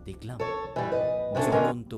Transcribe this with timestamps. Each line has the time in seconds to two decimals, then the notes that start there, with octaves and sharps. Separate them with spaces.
0.40 A4 C#5
0.76 E3 G3
0.92 B4 D#5
1.35 C3 B3 C#4 D4 A4
1.52 D3 D#3 C#4 F4 A#4 B4